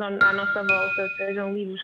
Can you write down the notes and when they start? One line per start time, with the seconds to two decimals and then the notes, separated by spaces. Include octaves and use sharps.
0.21 F6
0.69 D#7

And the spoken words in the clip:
à nossa volta, sejam livros,